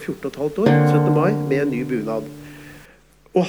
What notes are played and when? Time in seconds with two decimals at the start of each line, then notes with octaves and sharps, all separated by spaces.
0.66 D3 A#3 C4 F#4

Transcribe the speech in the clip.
14,5 år, 17. mai, med en ny bunad. Og